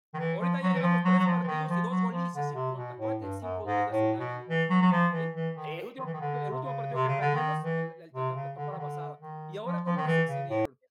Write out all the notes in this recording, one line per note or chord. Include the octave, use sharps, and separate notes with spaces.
D#3
E3
F3
F#3
E3
F3
F#3
F#3
F3
E3
D#3
F3
F#3
F3
D3
C3
B2
A2
G2
F#2
G#2
A2
B2
E3
F#3
F#3
F3
E3
E3
D#3
D#3
E3
D#3
D3
C3
C#3
C3
C#3
D3
D#3
E3
C3
C#3
D3
D#3
D3
D#3
F3
F3
D#3
E3
C#3
A2